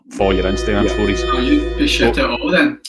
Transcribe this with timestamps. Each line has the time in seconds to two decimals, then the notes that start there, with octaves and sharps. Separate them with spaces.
0.19 A1 F4 F#4 B4 D#5 A6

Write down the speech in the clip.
for your Instagram yeah. stories. Oh, you'd be shit so, at all then.